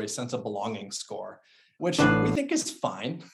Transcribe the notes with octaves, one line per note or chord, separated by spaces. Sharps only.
A1 D4 E4 B4 F#5 C7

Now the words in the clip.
a sense of belonging score which we think is fine.